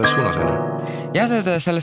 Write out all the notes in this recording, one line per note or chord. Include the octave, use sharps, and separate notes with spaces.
D3 B3 C5 D#5 D6 G#6
A#2 E3 F#3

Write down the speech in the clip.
ühes suunas on ju jah, tead selle